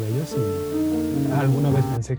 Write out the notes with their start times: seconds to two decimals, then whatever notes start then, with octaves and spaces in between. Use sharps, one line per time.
0.11 D4
0.31 A3
0.51 D3
0.71 D#4
0.91 A#3
1.12 C#3
1.31 C3
1.50 A#3
1.70 C3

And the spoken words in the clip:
de ellos y alguna vez pensé